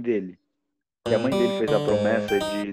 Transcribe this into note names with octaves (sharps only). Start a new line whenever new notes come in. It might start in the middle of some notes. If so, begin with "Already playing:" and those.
A#2
G3
D3
G#2
G5
D#4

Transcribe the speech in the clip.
dele. Que a mãe dele fez a promessa de